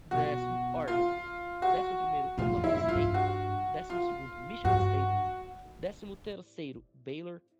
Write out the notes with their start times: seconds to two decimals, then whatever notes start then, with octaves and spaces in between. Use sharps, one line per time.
0.11 B2 F#4
0.88 F4
1.62 F#4
2.38 A2 F4
2.57 F2
2.64 E4
2.76 F#2
2.89 F4
2.95 G2
3.14 F#4
3.90 F4
4.64 G2 F#4